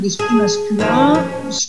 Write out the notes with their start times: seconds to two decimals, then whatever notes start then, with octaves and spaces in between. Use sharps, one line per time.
0.19 G#4
0.79 D#2 F3 A#3
1.15 C#4